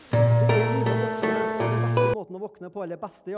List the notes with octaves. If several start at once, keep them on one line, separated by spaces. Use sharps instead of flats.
A#2
A3 A#4
A3
A3
A#2
B4